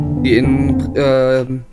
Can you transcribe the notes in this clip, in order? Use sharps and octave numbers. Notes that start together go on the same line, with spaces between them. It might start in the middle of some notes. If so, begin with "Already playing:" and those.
Already playing: F1 D#2 D3
B3
F1 D#2 D3 C4
C4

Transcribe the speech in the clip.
die in, äh,